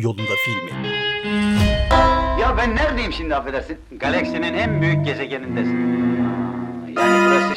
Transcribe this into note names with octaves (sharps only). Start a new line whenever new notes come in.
C5
C2
G#4
G#3
D#5
C4 E4
F2 B3 C4 D#4 E4
G2 D3
F2 B2
G3 F4 D#5 B5 A#6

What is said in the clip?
Yolunda filmi. Ya ben neredeyim şimdi affedersin? Galaksinin en büyük gezegenindesin. Ha, yani burası